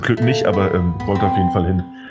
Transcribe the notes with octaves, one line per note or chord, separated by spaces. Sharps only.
A3 A#3
B3
B3
C4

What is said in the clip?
Glück nicht, aber ähm, wollte auf jeden Fall hin.